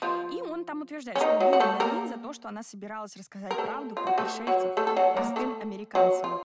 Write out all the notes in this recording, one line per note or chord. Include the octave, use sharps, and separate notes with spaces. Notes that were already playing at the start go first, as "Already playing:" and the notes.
F3 F4
C#4
D#3 D#4
F#3 F#4
F#4
A3 A4
A#3 A#4
A#4
A3 A4
F4
F#4
A3 A4
F#3 F#4
A3 A4
A4
F#3 F#4
A#3 A#4
A3 A4
F#3 F#4
F4